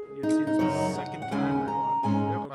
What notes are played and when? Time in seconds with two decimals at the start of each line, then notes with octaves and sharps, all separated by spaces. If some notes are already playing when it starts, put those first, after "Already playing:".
Already playing: G#4
0.23 D#4
0.47 D#4
0.59 F#2 C#3 F#3 D#4 C#5
0.95 F#5
1.22 F#5
1.31 D#2 C#3 G#3 C#4 G#5
1.68 A#5
2.03 G#2 G#3 C#4 G#5